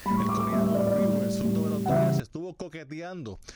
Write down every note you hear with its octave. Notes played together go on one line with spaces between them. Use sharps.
A2 G3 B5
C#6
D6
D6
A2 G3 E5
E5
D5
D5
A2 G3
A2 G3
F#5
C#3 E3 G3 E5